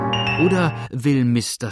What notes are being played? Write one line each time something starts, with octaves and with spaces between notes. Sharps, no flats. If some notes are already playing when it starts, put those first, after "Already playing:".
Already playing: A#2 G3 C#4
F7
E7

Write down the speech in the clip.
Oder will Mr.